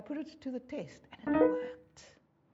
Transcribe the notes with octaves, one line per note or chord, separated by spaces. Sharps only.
D4
D#4
B4